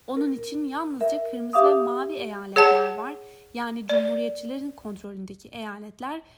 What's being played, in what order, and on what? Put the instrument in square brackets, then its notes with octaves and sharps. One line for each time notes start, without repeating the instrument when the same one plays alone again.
[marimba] A#4
A#4 E5
G4 E5 F5 D6 D#6
[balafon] G#4 C#5 F#5 A5
D5